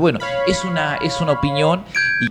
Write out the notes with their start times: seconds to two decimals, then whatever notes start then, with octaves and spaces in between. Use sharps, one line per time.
0.20 C#5 F5 B5
1.95 G6 G#6 D7